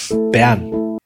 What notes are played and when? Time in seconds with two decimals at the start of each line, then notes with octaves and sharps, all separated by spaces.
0.11 A3 E4 A4
0.72 A3 E4 A4